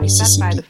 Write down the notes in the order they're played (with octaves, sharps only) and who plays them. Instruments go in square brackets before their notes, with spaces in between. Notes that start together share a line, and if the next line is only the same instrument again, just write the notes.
[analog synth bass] G2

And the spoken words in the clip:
Mississippi.